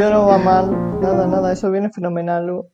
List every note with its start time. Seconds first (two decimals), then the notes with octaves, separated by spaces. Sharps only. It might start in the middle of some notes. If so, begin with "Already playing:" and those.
Already playing: G#3
0.09 A#1
0.30 A#2 F3
0.51 A#1
0.71 A#2 F3
0.92 C#2 G#3
1.02 G3
1.12 C3 F3 F4
1.23 D#4
1.32 A#1 C#4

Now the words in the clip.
No, no va mal, nada, nada, eso viene fenomenal.